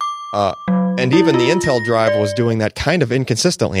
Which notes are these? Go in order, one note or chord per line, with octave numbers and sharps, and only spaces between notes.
D6
F#3
E4
F4
A#6
D5